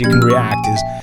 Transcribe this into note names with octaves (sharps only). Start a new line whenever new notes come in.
A#2 F3 A#3 C#4 G4 G#6
F6
E6
C#6
G#5
G5
E5